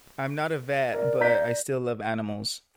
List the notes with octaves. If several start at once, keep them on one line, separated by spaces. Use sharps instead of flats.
A#4 D5
D5 A#5 G6 B6